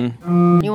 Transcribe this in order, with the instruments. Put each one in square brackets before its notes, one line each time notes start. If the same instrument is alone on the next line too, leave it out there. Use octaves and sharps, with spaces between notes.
[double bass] F3